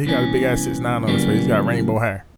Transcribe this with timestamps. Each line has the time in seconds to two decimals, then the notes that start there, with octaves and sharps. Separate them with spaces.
0.05 C2 E3 B3 C#4
1.07 C#3 E3 F#3 G3 A#3 B3